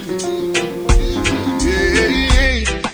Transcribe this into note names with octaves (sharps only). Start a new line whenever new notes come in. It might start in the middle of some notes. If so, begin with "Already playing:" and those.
F#3
F4
F3
A#3
F3
A#3
F3
G#2
F2
F2
F2
F3
F2
F2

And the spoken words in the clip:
Yeah, yeah.